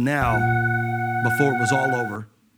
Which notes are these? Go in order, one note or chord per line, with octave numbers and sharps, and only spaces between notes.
A#2 F#5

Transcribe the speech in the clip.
now, before it was all over,